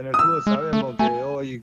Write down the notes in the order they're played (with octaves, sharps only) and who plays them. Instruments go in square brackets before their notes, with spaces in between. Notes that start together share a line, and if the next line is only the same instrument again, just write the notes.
[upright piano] D#6
E6
[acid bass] G#3
A3
[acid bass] A3 [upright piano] G#5